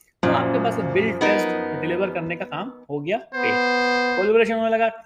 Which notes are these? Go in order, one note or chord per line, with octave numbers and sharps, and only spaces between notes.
F#2 A#2 F3
B3 D#4 A#4
B3 C5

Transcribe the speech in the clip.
तो आपके पास बिल्ड टेस्ट और डिलीवर करने का काम हो गया तेज। कोलिब्रेशन होने लगा